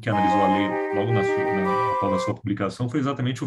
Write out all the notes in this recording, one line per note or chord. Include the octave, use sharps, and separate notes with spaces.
D#4 G#5 C6
C5
D#4
G4
G4
G4
D#4
G4
C5 B5 D6
C5
C5